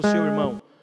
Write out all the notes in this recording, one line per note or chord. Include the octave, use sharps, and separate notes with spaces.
G#3